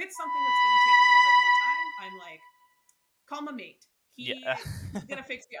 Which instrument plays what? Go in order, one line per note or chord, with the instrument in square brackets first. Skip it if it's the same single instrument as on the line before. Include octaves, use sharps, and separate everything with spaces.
[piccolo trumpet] B5